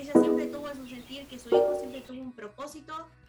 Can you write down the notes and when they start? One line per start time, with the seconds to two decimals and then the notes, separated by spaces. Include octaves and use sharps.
0.15 B3 E4 G#4 B4 D#5
1.52 F#4 A#4 D5 G5